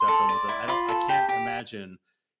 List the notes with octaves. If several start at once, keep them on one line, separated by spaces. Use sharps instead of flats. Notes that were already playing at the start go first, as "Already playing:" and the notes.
Already playing: C6
A4
D5
E4
F4 B5
A4
G4
G4